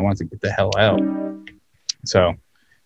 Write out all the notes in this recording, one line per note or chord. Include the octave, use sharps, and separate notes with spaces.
G3 C#4 D#4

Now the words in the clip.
wanted to get the hell out. So